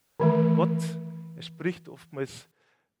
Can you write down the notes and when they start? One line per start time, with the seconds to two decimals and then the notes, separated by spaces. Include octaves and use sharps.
0.20 D#3 E3 A3